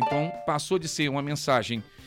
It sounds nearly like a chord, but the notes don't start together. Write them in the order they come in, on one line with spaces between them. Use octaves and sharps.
A5 D5 F5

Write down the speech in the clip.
Então, passou de ser uma mensagem